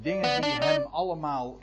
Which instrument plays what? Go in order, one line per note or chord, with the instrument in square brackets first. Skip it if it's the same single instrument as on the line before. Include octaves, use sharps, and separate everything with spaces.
[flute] D5
[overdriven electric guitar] B3
[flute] D#5
[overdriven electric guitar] D4 [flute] D5
[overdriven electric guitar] D#4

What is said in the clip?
dingen die hem allemaal